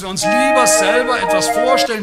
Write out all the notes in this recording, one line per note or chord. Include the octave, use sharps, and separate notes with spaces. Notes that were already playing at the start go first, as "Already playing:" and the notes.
D#4 D#5 G#5
D#4
A#4
A#4
A#5
D#4 D#5 G#5
F5
D#4 D#5
C#5 F5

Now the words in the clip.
wir uns lieber selber etwas vorstellen,